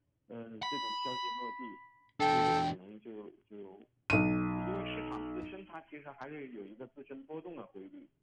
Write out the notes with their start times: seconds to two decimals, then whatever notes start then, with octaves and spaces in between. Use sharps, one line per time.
0.63 B5
2.20 E2 D4 A4 G5
4.10 B1 D#7